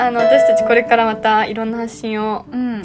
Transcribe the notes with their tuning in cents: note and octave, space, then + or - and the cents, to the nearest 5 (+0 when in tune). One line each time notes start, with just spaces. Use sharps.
B3 +0 E5 +0